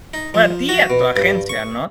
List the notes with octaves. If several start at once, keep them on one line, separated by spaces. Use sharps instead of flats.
D#4
F3
F#4
B2
G2
C#6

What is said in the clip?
a ti y a tu agencia, ¿no?